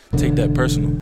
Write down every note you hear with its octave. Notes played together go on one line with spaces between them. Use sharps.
E1 D3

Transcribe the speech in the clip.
take that personal.